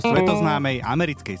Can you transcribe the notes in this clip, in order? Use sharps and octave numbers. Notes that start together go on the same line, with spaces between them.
A#3
F#3
G#3